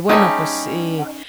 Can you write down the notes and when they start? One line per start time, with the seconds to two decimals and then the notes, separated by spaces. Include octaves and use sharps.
0.09 G3 A3 C#4 D#4 G#4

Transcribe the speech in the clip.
bueno, pues eh,